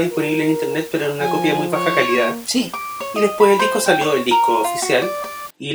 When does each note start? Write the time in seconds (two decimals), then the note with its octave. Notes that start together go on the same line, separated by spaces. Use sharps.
0.11 A#4
1.21 F3 G#5
1.74 C#5
2.13 A#3
2.74 D6
3.00 C#5
3.16 D#5
3.40 B5
3.59 C5
3.86 G5
4.01 C#5
4.31 A#4
4.64 F4
4.82 F#4
5.02 D5
5.24 D5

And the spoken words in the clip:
disponible en internet, pero en una copia de muy baja calidad. Sí, Y después el disco salió, el disco oficial, y